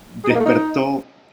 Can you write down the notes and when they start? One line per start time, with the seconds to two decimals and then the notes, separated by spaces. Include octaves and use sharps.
0.24 G#4
0.30 D#4
0.35 A#3
0.40 A3
0.46 D#4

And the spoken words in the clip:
despertó